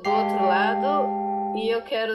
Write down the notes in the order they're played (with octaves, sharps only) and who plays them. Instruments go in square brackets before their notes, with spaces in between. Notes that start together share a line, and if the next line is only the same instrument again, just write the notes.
[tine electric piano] G#3 G4 C7 [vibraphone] F5 G5 A5